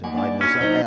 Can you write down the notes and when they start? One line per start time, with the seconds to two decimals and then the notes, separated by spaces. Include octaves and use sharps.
0.04 D#2 F#5 G#5 D6
0.17 D4 D5
0.41 C#4 E4 F#4 E5
0.61 F#3 D#4 C5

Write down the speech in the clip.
inviting us. And, and